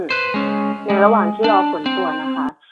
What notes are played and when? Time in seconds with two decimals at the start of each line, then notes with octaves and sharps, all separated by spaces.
0.10 B4 C5
0.34 G#3 C#4
0.90 G#3
1.44 D4
1.86 C4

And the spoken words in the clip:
ครับในระหว่างที่รอผลตรวจนะคะ